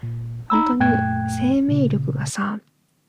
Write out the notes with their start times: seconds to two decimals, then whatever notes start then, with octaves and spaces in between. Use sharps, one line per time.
0.03 A#2
0.50 D#4 A#5 B5 E6
0.80 F#2 A#2 A3 G5 F#6 G#6
1.69 A#2 C#3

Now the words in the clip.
本当に生命力がさ